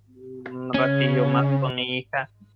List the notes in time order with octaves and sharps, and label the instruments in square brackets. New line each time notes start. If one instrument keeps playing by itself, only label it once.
[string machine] C#3 [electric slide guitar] C#4